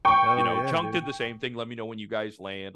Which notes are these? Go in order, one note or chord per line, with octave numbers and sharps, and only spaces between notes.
G5 C#6